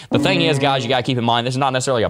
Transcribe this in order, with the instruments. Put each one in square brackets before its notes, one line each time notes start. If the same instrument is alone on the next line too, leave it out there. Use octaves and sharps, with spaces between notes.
[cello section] C#3 [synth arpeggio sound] B3 D4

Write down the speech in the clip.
The thing is, guys, you got to keep in mind, this is not necessarily a